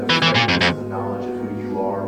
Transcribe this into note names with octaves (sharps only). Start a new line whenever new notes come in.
E3
E3
A#2
F2
F2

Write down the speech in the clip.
the fragrance and the knowledge of who you are